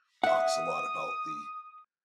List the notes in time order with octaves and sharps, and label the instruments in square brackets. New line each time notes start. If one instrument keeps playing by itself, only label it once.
[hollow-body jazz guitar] E5 F#5 [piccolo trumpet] D#6